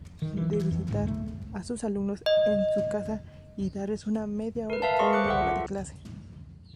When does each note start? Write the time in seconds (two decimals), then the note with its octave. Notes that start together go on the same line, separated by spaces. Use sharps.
0.22 D#3
0.37 E3
0.53 E3
0.71 F2
0.91 G#2
1.07 A3
2.26 D#5
4.70 A#4 B4
4.82 B4 E5 F5 A5
4.99 G#4 C6 C#6
5.13 C5 D6 F#6 C#7
5.28 A4 E5 F#5
5.42 F4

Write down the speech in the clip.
de visitar a sus alumnos en su casa y darles una media hora o una hora de clase.